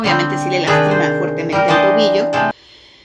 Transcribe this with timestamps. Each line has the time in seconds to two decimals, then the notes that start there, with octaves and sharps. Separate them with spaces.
0.04 D3 G3 C4
0.67 C3 D#3 D4 G#4 A4 B4
0.91 C5
1.52 G3 A#4
1.68 E3 D4 C5 D#5 A5
2.33 C3 G#3 A3 A4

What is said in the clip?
Obviamente sí le lastima fuertemente el tobillo.